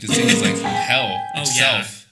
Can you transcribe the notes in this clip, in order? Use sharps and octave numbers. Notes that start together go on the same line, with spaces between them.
C#3 G#3 A#3 B3
G5 G#5 B6